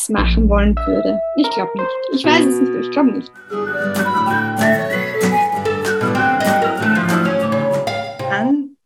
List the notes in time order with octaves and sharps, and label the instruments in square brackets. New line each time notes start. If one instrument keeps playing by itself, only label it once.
[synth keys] A#1
E5
A#4
C5
[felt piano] B2
[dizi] G#4
D5
B5
G5
E5
C#5
A4
G#5
[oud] A4
B2
C4
D#5
A#4
A3
F3
C#4
C#3
F5
C3